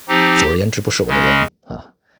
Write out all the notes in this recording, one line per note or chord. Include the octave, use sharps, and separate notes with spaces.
F3 C4 D#4 G4
C#3 G#3 C#4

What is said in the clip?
总而言之，不是我的原因啊。